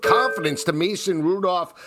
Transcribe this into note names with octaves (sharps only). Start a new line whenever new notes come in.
A4 C#5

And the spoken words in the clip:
confidence to Mason Rudolph